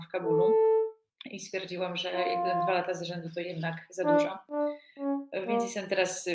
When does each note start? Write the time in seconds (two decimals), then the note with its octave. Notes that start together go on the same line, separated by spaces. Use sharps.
0.25 A4
2.13 F4
4.05 D4
4.51 D4
4.99 C#4
5.47 A#3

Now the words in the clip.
w Kabulu i stwierdziłam, że dwa lata z rzędu to jednak za dużo. E, więc jestem teraz